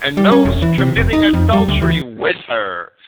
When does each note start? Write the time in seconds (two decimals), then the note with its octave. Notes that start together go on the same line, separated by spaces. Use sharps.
0.17 G3
0.32 C#4
0.45 E1
0.62 E3
0.78 C3
0.97 F1
1.13 D#4
1.33 F2
1.53 G3
1.68 D2
1.82 E3